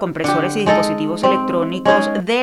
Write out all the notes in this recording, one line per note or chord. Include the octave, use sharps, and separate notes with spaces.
D3 G4
G#3 D#4 A4 D#5
C4
G#3 C#4 D#4 G#4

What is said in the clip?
compresores y dispositivos electrónicos de